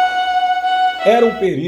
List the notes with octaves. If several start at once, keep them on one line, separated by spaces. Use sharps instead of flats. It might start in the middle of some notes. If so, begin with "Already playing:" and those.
Already playing: F#5
F#5
E5